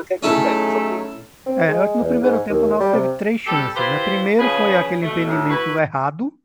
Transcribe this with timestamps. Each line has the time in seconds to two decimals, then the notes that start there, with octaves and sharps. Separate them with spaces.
0.23 F#3 A3 C#4 D#4 E4 G#4 A4
1.46 C4
1.68 G#3
2.01 E2
2.23 G#2
2.49 D#2
2.80 G3
2.93 C3
3.46 G3 C4 G4 A4
3.76 E4 F4 G4 B4 C5
4.38 C#3 F3 G#4 B4
5.03 B2 A3
5.26 D2 A2
5.50 E4 F#4 B4